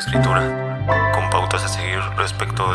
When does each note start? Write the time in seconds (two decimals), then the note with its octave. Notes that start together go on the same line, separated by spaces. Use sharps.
0.14 C3 G4 E5
0.87 C5 E5 B5 C#6 A6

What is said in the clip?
escritura, con pautas a seguir respecto